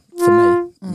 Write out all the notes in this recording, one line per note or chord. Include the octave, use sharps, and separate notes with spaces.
F4